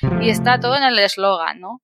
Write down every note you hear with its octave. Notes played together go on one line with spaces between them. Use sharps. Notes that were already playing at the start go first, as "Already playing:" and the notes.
C3 F3 F#3 A3